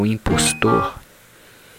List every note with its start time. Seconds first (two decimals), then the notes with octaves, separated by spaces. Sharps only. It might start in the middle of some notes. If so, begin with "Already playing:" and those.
0.30 D#3 A#3
0.46 D#7
0.66 C#4 G4